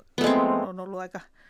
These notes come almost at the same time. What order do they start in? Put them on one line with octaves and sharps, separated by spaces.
B3 A3 G#3 C4